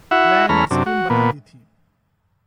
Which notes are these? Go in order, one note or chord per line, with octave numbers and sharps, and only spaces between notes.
E4 F#4 E5 F#5
E2 A3 C#4 A#5 B5 F6
F#2 C3 D4
F#4
A#2 B3